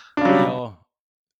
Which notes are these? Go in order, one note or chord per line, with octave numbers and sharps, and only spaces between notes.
C#3 F#3 G3 D4